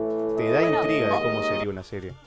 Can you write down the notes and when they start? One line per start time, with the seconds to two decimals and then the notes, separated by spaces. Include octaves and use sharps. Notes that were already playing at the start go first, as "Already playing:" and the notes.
Already playing: A2 E3 A3
0.35 D#5
1.14 D#2 D#3 G#3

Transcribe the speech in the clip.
Te da Bueno, intriga de cómo sería una serie.